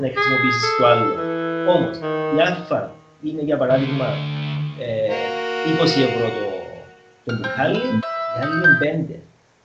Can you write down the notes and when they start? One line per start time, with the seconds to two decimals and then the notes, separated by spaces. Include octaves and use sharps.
0.17 G#4
0.63 A4
1.16 E3
2.02 D#3
3.71 D2 A3
5.10 A#3 F#4
7.29 F6
7.44 C4
7.74 B4
8.03 E5
8.42 D#4
8.64 G6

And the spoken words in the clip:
να χρησιμοποιήσεις το άλλο. Όμως, η Α είναι για παράδειγμα ε, 20 ευρώ το, το μπουκάλι, η άλλη είναι 5.